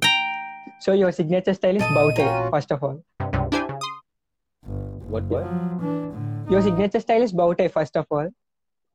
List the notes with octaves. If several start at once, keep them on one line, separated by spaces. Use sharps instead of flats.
G5 A#5
A1 A#2 C4 A4 D#5 A5 D#7
C#4 F4 F#4 A#4 G5
G2 C3
C#2 G2 C3 G3
D4 E4 G4 C5 G#5
C#3
C6 D#6
G1
F#1
F3 F#3
E3 D4
A2 D3
A1 D#4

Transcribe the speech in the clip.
So your signature style is baute, first of all. What, what? Your signature style is baute, first of all.